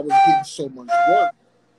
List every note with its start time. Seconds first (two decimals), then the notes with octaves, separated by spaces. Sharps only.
0.11 G5
0.89 F5